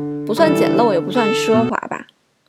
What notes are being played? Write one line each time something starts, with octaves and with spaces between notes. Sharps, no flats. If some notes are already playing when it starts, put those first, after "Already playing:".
Already playing: D3
G3 A4
E3
E3
D3
A4
B2